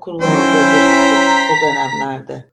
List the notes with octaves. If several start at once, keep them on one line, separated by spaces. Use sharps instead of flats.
D#3 F#3 C#4 E4 C5 G5
A#5 B6